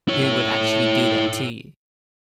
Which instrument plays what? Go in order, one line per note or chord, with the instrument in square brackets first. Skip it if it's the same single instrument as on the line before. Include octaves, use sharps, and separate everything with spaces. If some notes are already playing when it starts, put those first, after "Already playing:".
[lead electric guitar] E4 C#5